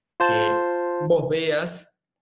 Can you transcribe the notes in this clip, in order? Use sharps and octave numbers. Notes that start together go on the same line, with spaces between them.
F4 C5 A5